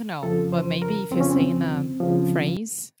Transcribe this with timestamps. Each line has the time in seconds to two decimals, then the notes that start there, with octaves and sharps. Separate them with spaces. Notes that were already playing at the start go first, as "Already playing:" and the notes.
0.23 F2 C#3 F3 A4
0.52 C5
0.82 A#4
1.11 F2 C#3 F3 C4
1.20 C#4
1.31 C4
2.00 C#2 C#3 F3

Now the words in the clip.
no but maybe if you're saying a phrase